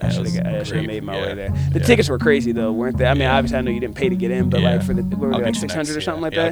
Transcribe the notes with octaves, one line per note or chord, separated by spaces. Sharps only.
C#2 B2 F3
F3
D#3
D#3
F2 C#3 G#3
A#3
A#3
D#2 C#3 G#3
A#3
G#3
F#3
F#2 C#3 F#3
F3
F#3
F#3
G#3
A#3
G#3
A#3
G#3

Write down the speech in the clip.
I Yeah, it should have I should have made my Yeah. way there. The Yeah. tickets were crazy though, weren't they? I mean, obviously I know you didn't pay to get in, but like for the what were they, like six hundred or something like yeah, I'll that.